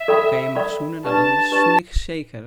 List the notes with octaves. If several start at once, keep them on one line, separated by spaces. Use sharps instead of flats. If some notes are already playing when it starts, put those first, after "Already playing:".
Already playing: E5
A4 D5 G5 B5
A4 D5 G5 B5
D4 G4 B4 D5 A5
D4 G4 B4 D5